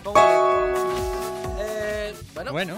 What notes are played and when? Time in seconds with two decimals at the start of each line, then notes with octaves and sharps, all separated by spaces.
0.15 F#4 D#5 E5 G#5 C#6